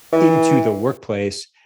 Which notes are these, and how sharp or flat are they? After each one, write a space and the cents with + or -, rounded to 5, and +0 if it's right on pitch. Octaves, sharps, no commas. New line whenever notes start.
E3 -25